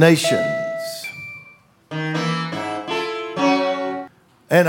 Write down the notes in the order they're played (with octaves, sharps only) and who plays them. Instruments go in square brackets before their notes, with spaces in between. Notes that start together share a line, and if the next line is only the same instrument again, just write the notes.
[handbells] E5
D7
[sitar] D#3
E3 A#3 E4
G#2 E4
E4 F4 A4
F#3 C#4 F#4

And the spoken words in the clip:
nations. And